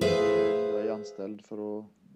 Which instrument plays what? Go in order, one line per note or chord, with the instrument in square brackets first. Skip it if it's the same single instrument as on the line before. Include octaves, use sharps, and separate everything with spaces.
[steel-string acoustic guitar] G#4 B4 C5 E5 F5